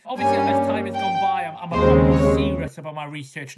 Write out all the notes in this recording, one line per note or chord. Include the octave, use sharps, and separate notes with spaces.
G2 G3 A#3 C#4 G#5
G5
D#2 C#3 G#3 C4 C5
C#5